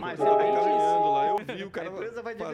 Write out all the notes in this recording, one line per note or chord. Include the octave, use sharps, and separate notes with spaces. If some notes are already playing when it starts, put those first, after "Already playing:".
G4 G#4 D#5 E5